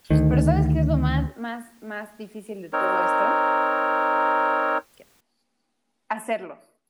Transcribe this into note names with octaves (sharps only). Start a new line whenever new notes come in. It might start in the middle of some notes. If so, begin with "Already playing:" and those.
D2 D#3
C4 D#4 A#4 C#5